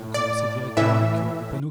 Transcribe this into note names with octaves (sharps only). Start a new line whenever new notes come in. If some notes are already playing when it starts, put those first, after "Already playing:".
Already playing: A2
D5
A2 E3 E5